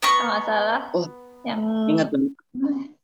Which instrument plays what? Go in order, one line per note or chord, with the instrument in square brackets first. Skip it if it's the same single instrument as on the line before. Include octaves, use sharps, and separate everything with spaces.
[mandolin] B3 A#5 C#6